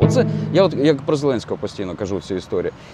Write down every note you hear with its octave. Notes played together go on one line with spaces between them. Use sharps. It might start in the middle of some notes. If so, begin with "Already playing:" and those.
A2 D#3 G#3 A3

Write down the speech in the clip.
Оце я, от як про Зеленського постійно кажу в цій історії.